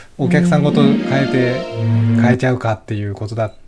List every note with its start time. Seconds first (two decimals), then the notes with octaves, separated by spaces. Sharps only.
0.16 F3
0.63 G3 G#3 A#3 C#4 D#4
0.95 D4 F4 D#5 F5 C7
1.31 A#4 C5 E5
1.69 A2 A#3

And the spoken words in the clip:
お客さんごと変えて、変えちゃうかっていうことだ、